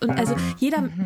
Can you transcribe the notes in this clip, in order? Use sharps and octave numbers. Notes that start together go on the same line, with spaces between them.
C3
F#3
C#3
F2